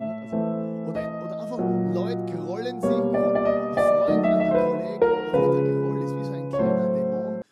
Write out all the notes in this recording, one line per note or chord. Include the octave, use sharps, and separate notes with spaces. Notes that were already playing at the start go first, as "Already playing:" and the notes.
Already playing: A2 A3 E5
E3 A3 C4
D#5
A#2 F#3 A#3
B2 G3 A#3 C#5
D5
D5
D#5
D5
D#3 F#3 A3 D#5
E5
E5
C5
B4
A#4
C#3 F3 G#3 B4
C#5
A2 F#3 A3 C4 C5